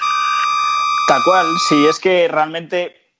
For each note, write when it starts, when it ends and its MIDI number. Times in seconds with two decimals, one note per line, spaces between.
0.01 1.91 86
0.01 1.91 87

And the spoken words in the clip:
Tal cual, sí, es que realmente